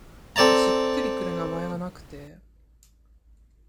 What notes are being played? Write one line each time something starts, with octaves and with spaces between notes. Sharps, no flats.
C4 A4 D5 A5 A#5